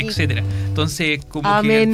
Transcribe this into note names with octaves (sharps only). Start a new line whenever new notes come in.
G2